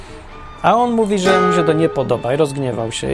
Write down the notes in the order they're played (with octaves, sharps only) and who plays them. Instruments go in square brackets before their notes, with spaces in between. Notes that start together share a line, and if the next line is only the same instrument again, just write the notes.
[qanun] G#4 D#5 F#5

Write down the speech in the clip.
A on mówi, że mu się to nie podoba i rozgniewał się.